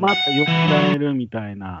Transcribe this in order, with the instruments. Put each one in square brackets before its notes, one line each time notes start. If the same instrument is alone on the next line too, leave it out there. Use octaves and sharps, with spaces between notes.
[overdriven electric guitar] F#5
E3
F#3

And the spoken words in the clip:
また蘇るみたいな。